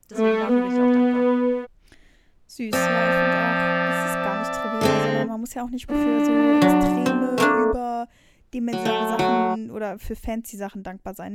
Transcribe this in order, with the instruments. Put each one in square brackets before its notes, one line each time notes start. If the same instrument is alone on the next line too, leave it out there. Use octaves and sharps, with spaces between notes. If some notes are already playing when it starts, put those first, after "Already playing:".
[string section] A3
B3
[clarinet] F3 [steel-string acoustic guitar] C4 [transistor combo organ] D5 E5 A5
[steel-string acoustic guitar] D3 G#3 C4
[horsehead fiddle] D4
[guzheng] F#3
C4
A3 A#3 D4
[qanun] F#3
A3
F#3